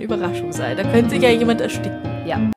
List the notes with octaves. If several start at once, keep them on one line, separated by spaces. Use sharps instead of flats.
F4
A#2
A#2 D#4
A#2 C#4
A#3
A#3
A#2 F4
D#4
A#2
A#2
A#2 C#4
A2 A3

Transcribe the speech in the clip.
Überraschungsei. Da könnte ja jemand ersticken. Ja.